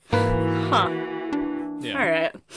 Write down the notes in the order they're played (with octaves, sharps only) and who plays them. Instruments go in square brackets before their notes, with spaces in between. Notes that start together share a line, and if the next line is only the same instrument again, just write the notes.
[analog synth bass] G#2 [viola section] E3 F#4 [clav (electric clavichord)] A#3 B4
[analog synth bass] D4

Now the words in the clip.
Huh. Yeah. All right.